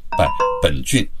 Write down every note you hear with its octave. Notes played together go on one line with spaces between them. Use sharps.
A#5
B5
B4 A#5 C6